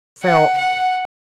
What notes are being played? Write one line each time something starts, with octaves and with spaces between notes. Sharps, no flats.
F#5
F#5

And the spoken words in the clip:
felt